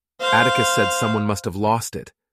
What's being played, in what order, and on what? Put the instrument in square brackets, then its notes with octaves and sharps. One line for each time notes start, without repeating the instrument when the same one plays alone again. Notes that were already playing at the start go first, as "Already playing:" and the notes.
[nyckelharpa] C5 F5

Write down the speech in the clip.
Atticus said someone must have lost it,